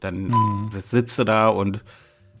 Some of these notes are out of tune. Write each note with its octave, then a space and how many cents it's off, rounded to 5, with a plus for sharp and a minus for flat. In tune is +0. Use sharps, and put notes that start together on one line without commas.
B5 +25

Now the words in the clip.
Dann mhm. sitzt du da und